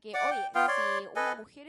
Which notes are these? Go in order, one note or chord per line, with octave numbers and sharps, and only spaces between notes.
D5 F#5 D6
G5
B3 F4 F5 G5
C#5 D5 C6
A4 B4 D#5 G#5